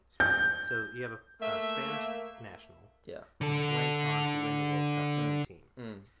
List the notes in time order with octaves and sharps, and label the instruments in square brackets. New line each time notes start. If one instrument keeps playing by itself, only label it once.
[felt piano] G6
[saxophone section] A3 A#3 E5
[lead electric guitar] D3 A4